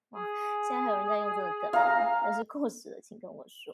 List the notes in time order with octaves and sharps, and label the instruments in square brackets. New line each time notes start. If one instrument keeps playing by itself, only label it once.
[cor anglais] G#4
[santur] F5 A#5